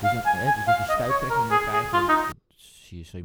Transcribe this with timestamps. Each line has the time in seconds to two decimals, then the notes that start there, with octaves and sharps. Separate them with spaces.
0.04 F5
0.26 G#5
0.47 G#5
0.67 F5
0.89 D#5
1.09 C#5
1.30 A#4
1.51 G#4
1.73 G#4
1.93 F4
2.09 D#4